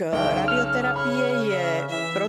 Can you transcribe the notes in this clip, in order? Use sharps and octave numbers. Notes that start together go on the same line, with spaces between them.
B1 C#3 G5
A4 F6
C#5 B5
E5
E3 E5